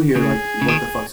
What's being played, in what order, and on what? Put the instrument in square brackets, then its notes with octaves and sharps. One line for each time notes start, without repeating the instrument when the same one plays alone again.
[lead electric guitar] C#3 [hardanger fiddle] G#4
[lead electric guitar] C#3
D#3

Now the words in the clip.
here. Like, what the fuck's